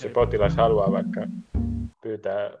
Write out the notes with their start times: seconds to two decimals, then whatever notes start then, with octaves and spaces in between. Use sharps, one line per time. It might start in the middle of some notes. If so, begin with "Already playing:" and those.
0.20 A1
0.41 G1 D#2 C#3 E3
0.86 F3 F#3 G#3 A#3
1.54 C#2 G2 A#3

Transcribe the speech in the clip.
se potilas haluaa vaikka pyytää